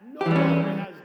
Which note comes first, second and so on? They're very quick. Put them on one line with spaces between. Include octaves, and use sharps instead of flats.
G4 E3 G3 C#4